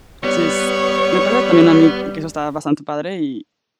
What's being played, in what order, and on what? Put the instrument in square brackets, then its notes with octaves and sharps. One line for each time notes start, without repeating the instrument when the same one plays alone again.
[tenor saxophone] G3 [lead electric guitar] B3 [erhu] C#5